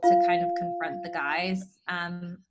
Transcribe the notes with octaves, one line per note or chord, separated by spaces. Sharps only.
F4 F5